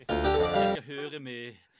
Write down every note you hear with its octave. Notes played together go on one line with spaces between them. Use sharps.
D2 F4
D3 G4
A4
F2 D5
G3 F5